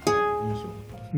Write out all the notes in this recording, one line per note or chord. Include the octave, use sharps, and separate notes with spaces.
G#4